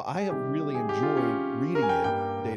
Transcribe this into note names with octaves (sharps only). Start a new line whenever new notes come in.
G#4
C3 D#3 G3 G4
G#4
G4
F4
C#4
A#4
G#5
G5
G2 G3 A#3 G5